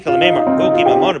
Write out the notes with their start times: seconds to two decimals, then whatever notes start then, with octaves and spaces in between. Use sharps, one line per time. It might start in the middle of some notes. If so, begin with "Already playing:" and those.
0.08 F4
0.21 D#4
0.34 D#4
0.47 C4
0.60 D#4
0.73 F4
0.86 G4